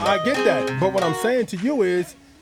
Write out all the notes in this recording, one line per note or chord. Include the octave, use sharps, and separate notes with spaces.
D#5
C4 G#4 C5
C3
A#3 F#4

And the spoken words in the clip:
No, I get that. But what I'm saying to you is